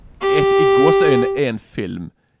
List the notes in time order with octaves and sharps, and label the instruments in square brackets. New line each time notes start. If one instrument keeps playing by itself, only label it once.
[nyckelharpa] G4